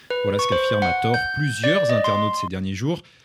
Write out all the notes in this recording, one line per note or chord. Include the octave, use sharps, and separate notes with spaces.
B4
C#6
C5
F#5
G6
D5
D#5
C6